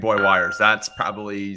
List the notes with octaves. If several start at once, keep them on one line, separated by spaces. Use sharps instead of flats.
F6